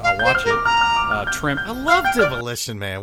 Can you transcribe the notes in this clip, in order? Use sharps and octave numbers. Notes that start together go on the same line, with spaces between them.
F5
G6
C5
F6
A#4
D6
A#5 F6
F6
D6
F6
G6
G6
F5 F6
G5 G6
D5 F6